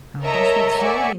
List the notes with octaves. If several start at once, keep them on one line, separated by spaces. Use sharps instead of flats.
A4 A#4 C#5 D#5 E5 A#5
D5 E5 F#5 G#5 C#6 D6